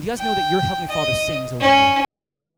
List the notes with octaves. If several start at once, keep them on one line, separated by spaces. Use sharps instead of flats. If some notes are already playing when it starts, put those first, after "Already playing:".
G5
D#5
C#4